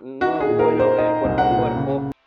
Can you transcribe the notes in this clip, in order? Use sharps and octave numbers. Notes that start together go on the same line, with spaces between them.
D#4 F#4
G#4
A#2
A#4
D#4
C5
D#4 D#5
C2
F#5
A#2
C#3